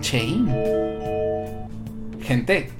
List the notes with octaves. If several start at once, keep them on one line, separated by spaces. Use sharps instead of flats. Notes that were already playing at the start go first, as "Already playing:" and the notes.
E4
A4 D#5 F#5
E4
A4 D#5 F#5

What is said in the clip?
Chain. Gente,